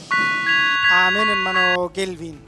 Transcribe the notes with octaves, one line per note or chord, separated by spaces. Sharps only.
C#6 F#6 B6 F7
G#6 B6 F7
G#6 B6 F7
C#6 G#6 B6 F7
C#6 G#6 B6 F7